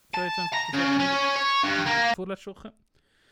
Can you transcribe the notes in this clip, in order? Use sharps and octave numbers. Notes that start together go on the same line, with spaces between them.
A5
A#5
C#3
C#4
C#5
G2
A#3